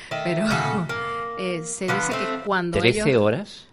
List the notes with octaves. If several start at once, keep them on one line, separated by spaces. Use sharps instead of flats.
D#3 A3 E5
C#3 F#4 A4
A#3
D3 F3 B3
A3 C4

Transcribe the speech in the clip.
Pero eh, se dice que es cuando ¿13 ellos- horas?